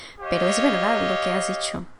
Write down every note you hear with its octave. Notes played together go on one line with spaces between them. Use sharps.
G4 C#5 D#5 F5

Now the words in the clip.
pero es verdad lo que has dicho.